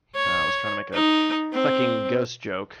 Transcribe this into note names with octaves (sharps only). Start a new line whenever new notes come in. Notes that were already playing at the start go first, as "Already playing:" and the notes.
C#5
D#4
C4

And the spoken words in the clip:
Uh, I was trying to make a fucking ghost joke.